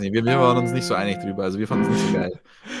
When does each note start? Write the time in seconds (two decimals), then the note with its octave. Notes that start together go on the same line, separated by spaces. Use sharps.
0.27 F3 F5
1.70 G#2 C3 E3